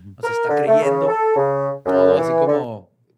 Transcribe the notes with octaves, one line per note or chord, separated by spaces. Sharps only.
A#4
D3
A3
C#3
A4
C#3
F#2
E3
D3